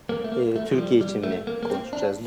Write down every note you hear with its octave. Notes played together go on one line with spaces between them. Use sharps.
A#3
A3
A#3
A3
F3
G3
G3
A3
A#3
A#3
C4
D4